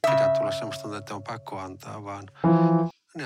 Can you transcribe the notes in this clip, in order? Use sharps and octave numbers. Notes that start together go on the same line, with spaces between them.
C#3 E5
E3 F3